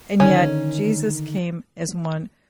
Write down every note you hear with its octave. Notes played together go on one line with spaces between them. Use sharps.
D3 D#3 C#4 D#4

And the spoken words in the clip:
And yet, Jesus came as one